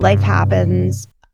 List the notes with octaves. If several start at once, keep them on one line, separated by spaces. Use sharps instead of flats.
G2 C3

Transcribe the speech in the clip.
Life happens.